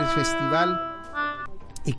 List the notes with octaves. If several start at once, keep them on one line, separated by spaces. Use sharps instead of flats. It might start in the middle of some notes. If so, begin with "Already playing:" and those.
Already playing: E4
D4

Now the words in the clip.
el festival y